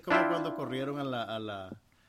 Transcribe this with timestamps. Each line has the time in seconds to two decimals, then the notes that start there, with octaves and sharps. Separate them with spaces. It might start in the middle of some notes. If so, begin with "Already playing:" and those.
0.11 D4 E4 F4 E5 G5